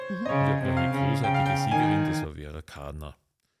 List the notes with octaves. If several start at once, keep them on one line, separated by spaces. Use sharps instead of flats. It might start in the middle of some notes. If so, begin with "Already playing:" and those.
Already playing: C5 C#5
D#5
C#3 C#5
C3
F5
C#3
C#3 G5
F5
G5
D#3 G#5